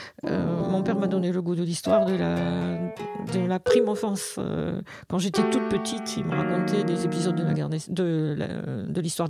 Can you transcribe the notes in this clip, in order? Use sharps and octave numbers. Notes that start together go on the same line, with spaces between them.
D4 E4 F#4 D#5
C3 G#3 A3
E3 F4 G4 D5
F#3 G#3 C#4 G4
G#3
F#2 C#5 E5
E3 G4
G2 C#3 D5
A3
F#3 G#4
B2 A#3
G#4 A#4 B4
A3 F#4 G4
D#3 F#3 A#3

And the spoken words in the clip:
Euh, mon père m'a donné le goût de l'histoire de la de la prime enfance. Euh, quand j'étais toute petite, il me racontait des épisodes de la guerre de l'histoire